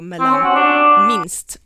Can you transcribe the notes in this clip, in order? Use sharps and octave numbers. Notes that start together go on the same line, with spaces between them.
C4
C#4
F#4
D4